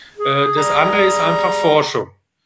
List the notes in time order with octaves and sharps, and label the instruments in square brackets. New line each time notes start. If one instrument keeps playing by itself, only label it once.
[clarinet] G#4
[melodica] G3 A#5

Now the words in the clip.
äh, das andere ist einfach Forschung.